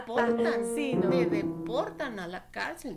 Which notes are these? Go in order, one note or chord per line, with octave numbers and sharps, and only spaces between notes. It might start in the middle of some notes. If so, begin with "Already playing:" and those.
A#3
A#3
A#3
F3
F#3
F3
E3
E3
E3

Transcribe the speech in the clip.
deportan, Sí, no. me deportan a la cárcel.